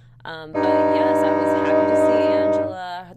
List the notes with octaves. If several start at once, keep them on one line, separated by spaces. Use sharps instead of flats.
G2 D#4